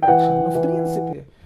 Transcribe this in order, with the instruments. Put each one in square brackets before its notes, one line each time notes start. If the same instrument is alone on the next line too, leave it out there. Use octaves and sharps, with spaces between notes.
[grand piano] G5
E3 F#5
E3